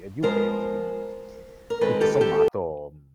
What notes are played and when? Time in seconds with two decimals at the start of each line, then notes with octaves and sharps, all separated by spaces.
0.23 F3 G#3 B3 A#4 C5
1.70 A#4
1.81 D#3 G#3 C4 A4 B4
2.01 G4 A4
2.21 G4 A4